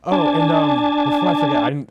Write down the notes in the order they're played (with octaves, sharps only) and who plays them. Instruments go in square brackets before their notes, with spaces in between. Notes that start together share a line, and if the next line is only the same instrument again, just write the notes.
[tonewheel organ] D4 G#5 A5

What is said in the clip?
oh, and um, before I forget, I,